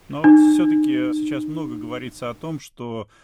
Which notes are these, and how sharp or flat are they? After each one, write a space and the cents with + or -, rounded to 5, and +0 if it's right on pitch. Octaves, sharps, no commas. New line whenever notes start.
D#4 -35